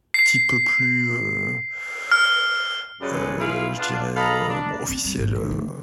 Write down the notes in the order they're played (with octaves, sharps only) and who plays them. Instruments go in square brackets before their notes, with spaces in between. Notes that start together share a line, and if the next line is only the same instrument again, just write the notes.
[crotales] C7
F6
[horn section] F#2 C#3 G3 G#3 B4 D5
E4 F4 G#4 F5
B3 D4 F4
A4 D#5 F5 A#5 B5
D4
[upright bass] C4
G3
G#1
A3
A3